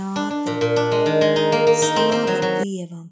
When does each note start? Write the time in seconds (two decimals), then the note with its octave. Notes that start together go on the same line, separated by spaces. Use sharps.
0.16 D4
0.31 D4
0.47 A#2
0.61 A#2
0.76 D4
0.92 G#3
1.06 D#3
1.21 G#3
1.36 D#4
1.52 A#3
1.67 A#3
1.82 D#4
1.96 C4
2.12 C4
2.27 F#3
2.42 F#3